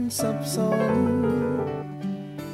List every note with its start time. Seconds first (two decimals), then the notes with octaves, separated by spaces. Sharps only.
0.19 C#4 D5 E5
0.53 F#3
0.72 C#5
0.80 C5
0.88 F#2 A4 B4
1.06 A4 B4
1.23 C#3 G#4 A#4
1.41 A4 B4
1.58 C3 G4 A4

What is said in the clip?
สับสน